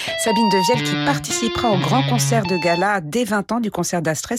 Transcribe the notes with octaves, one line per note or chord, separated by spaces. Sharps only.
E5
A#5
D3
F4
C#3
A5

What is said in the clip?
Sabine Devielle qui participera au grand concert de gala dès 20 ans du concert d'Astrée.